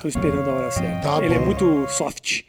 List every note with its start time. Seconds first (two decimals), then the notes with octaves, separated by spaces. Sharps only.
0.15 F2 C3 D#3 A#3 C#5 F5
0.76 G2 F3 C4 D#5 G5
1.06 C#5 F5
1.36 C#2 C#3 G#3 C5 D#5
1.56 C#5 F5
1.77 C#5 F5